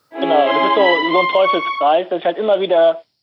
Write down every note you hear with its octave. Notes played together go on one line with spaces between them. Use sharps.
C#4 E4 G#4
C6
B5
C6
C#6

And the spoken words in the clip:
genau. Das ist so, so ein Teufelskreis, der sich halt immer wieder